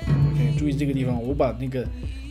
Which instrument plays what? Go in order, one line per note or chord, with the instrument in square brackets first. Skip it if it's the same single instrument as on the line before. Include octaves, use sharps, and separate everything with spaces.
[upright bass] D3 E3